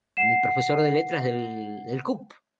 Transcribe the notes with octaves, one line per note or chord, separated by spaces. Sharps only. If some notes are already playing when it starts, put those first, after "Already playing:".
F#5 C7 E7